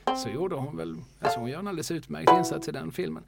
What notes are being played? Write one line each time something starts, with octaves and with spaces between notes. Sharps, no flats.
C4
A4 F5
E4 F#4 B4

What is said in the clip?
så gjorde hon väl, alltså hon gör en alldeles utmärkt insats i den filmen.